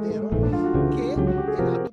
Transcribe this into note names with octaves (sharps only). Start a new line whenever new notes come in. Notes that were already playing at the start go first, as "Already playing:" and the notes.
Already playing: G#3 A3
G#3
A#1 G#2 E3 A3
D4
F4
F#4
C#2 C#3 E3 G4
C#2 C#3 F#3 G4
F#4
G4
G#4
C3 F3 A#4